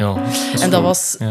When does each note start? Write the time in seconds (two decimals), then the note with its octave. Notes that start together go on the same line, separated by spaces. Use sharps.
0.16 B3 C#4
0.55 B2 C4 D4
0.71 C#4
0.75 C4 D4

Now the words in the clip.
Ja, dat is en dat was Ja.